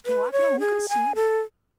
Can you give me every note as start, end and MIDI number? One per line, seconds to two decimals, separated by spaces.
0.06 0.30 71
0.32 0.59 73
0.60 0.86 68
0.89 1.13 80
1.15 1.40 69